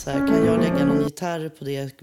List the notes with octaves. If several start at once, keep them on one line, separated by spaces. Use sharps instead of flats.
C#4
A3
A#2
F3
C#4
A3